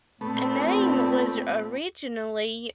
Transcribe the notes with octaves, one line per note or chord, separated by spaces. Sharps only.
A#2 A3 B3 C4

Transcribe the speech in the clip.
A name was originally